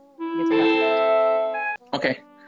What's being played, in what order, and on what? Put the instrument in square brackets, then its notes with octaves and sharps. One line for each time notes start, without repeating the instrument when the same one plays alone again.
[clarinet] E4
[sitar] C4 A4
[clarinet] E5
G#5